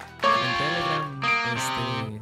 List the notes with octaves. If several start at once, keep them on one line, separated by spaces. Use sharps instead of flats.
A3 A#3 C#5 D6
F4 G4
A#3 D#6 D7
C3